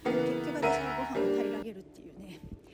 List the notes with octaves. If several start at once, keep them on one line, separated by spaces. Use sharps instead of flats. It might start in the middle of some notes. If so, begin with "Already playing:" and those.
C#3 E3 A#3 B3
D2 A#4 E5 F#5 D#7
G3 A#3 D4